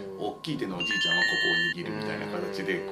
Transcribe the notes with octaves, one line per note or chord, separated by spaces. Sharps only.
F7
A6
G7
A6
A#6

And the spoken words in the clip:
うん。大きい手のおじいちゃんはここを握るみたいな形でうん。